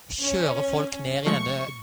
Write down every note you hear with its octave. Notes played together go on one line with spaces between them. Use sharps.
C#4
F3 G#3 A3 C#6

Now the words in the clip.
kjøre folk ned i denne